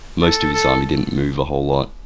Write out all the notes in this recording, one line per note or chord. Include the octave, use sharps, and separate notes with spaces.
A4
A4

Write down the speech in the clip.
Most of his army didn't move a whole lot.